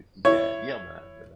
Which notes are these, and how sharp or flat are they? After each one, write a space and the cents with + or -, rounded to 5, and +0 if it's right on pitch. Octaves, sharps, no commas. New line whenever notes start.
E4 +20 C#5 +0